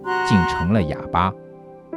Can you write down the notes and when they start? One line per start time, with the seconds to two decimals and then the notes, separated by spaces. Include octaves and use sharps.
0.05 F#4 A#5 C6 F#6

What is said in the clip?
竟成了哑巴。